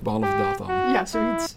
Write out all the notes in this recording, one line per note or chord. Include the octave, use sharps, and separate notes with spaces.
G4
F#4
E4